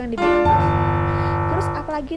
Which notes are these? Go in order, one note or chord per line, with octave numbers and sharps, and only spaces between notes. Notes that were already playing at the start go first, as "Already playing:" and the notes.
D4 F4
G1 E2 A5